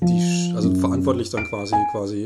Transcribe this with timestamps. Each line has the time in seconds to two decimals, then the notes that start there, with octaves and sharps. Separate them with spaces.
0.02 F3
0.63 F#2
1.37 D7
1.73 G#5